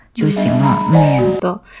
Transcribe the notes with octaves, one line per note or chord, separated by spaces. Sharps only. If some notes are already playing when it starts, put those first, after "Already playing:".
G#4
G3 B3 D4 D#5
A#5 B5
C5 D5 D#5 F#5 G#5
F#4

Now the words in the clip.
就行了。嗯，的。